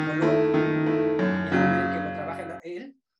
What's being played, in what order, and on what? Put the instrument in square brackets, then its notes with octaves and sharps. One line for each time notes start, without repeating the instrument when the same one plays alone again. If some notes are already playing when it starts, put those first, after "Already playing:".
Already playing: [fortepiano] D#3
A3 E4
D#3
A3 E4
F#2
C#3 F#3